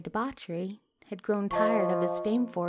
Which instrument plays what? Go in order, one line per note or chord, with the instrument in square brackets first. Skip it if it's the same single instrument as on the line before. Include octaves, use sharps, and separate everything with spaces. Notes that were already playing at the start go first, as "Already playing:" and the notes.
[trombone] F3 [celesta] D#5 A5 C#6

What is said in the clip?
debauchery, had grown tired of his fame for